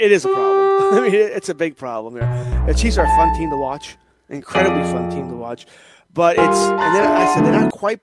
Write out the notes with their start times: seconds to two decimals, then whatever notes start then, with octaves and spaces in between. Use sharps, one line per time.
0.25 G4
2.21 B2
2.52 B1
2.99 A5
4.55 F2 G#4 D5
6.37 G3 F4 A#4 G#5 C6 F6
6.78 A5 A#5 C6 F#6 A6
6.98 D4 F4 G#4 D5 E5 A5
7.16 F#5 C6 D#7
7.36 D3 E3 F#3 A3 B3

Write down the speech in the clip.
it is a problem. I mean, it's a big problem there. The Chiefs are a fun team to watch, incredibly fun team to watch. But it's and then I said they're not quite